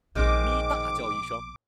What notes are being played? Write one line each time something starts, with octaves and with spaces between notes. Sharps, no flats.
A#1 B2 D#3 G#3 C4 D6